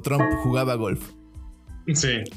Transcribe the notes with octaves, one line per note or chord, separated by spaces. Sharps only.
D#4 A4 E5 C#6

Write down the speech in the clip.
Trump jugaba golf. Sí.